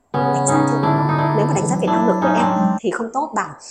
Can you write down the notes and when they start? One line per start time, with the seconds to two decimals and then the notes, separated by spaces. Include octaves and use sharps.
0.14 C#3 B3 C#4
0.48 C#4 D#4
0.83 D3 D4 E4
1.09 D#4
1.18 D4 E4
1.53 E3
1.69 F#3
1.87 D4 E4
2.22 C#4 D#4
2.39 C4 D4
2.56 G#3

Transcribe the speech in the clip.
đánh giá chưa có tốt. Nếu mà đánh giá về năng lực các em thì không tốt bằng.